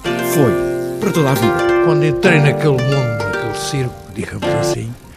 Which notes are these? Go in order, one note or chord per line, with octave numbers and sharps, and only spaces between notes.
C3 F3 A#3 D5
C5
D5
A#4
C5
A#4
G4
F4
D5
C5
D3 G3 A#3
D5
F5
A#4
G4
D3 F3 C4 D4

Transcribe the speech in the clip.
Foi. Para toda a vida. Quando entrei naquele mundo, naquele circo, digamos assim,